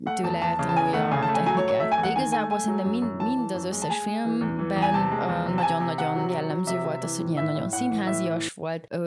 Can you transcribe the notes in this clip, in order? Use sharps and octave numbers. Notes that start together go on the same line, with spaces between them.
A3 F#5
E2 A5
E2 A5
C#3
A5
E2 G#5
A3 F#5
C#3 G#5
A5
A3
G#5
F#3 G#5
C#5
F#3
C#5
A3 E5
G#5
E2
F#5
D#3 G#5
A3 G#5
A3 G#5
F#3
F#2
F#2
E3 A5
E3
F#2
G#3
A5
G#3 G#5
G#3
E3
E2
E3
E2
G#5
C3 A5
G#3
E2
C3
A5
C3 G#5
C3
C3 F#5
F#3
F#3
F#3
C3 E5
C3
E3
A2
A2 E5
A2
A2 F#5
E3
A2 E5
E3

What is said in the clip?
tőle eltanulja a technikát. De igazából szerintem mind, mind az összes filmben nagyon-nagyon jellemző volt az, hogy ilyen nagyon színházias volt.